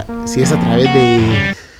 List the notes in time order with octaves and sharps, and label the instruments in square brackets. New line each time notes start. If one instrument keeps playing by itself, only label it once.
[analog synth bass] A#3
[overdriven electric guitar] F2
F#4
F2 A2
[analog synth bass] C#3 [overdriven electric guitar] G3